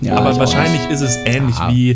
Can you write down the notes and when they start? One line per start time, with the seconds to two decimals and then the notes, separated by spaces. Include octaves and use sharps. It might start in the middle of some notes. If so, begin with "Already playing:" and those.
0.11 B3 G#4 C5 F#5
0.50 E4 C#5
1.02 D5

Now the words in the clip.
Ja, aber wahrscheinlich ist es ähnlich Ah, wie.